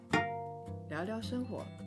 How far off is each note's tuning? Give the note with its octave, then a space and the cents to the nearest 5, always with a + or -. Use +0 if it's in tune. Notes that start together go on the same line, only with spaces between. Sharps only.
A#4 +0 F5 +0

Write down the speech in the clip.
聊聊生活，